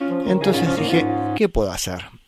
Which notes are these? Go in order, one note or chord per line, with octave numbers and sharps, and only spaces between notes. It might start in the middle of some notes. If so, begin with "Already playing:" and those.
Already playing: C#4 F4
F3
D#3
C#3 D#4 G#4
G#2 C#4 F4
F3 C#4 F4
G#2 A#3 D#4
G#2 C#4 F4